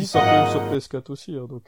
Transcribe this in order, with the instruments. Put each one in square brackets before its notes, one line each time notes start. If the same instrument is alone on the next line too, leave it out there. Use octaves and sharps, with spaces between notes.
[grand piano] G#1 G#2 F#3 A#3 F4 [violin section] D#5 F#5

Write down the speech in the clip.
qui sort quand même sur PS4 aussi, hein, donc.